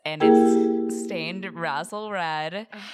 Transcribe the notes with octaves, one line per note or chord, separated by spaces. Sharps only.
A#3 E4 G4 G#4 A#4 G5